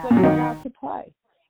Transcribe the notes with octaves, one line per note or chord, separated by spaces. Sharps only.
A#2
F#3
D#3